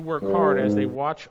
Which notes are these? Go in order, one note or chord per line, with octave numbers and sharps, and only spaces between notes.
G2
G#2